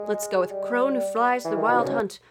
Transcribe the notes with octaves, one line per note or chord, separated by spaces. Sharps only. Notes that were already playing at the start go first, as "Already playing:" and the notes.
Already playing: G#3
G3
E3
D#3
B2
C#3